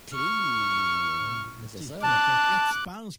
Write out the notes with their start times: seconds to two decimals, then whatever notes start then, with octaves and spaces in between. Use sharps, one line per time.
0.15 C#6 F6
2.03 A5 D6 F#6